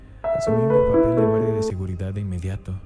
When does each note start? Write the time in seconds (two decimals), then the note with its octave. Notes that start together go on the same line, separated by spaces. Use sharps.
0.24 E5
0.47 A3
0.70 B4
0.94 E4
1.17 A3
1.40 A3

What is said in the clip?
Asumí mi papel de guardia de seguridad de inmediato.